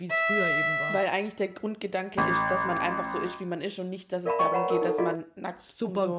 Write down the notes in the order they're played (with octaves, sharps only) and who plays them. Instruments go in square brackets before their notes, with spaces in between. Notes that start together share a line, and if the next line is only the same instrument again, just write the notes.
[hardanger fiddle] E5
[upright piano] A1
[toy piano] A#4 D5 E5 F5 A5 B5
D5 D#5 G5 A5 C#6
B4 C#5 F#5 A#5 B5
A#4 A5
D#4 A4
F4 F#4 G#4 D5 D#5 F5